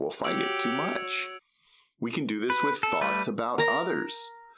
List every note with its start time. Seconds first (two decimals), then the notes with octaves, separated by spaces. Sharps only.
0.24 F#4 G4 C#5 E6 D7
2.50 B4
2.83 A4
3.01 G3 A3 B4
3.58 A#4 A#5